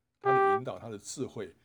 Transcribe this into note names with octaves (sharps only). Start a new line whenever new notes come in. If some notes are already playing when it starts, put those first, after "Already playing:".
G4